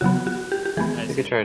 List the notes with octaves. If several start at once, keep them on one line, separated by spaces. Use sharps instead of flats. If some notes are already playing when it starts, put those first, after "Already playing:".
C#3 F#3 B3 F#4
F#4
G4
G4
E3 G#3 B3 G#4